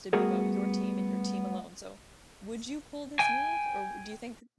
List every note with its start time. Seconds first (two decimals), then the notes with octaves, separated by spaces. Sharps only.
0.13 G3 A3 B3 F#4 G#4 A#4
3.19 G5 G#5